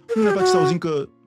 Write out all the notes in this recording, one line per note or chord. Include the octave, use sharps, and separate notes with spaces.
A#4
A4
G#4
G4
F#4